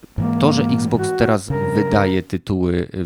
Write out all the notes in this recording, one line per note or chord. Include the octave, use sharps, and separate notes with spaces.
G#2 E3 G#3 A#3
F#4
G2 C#3 A#4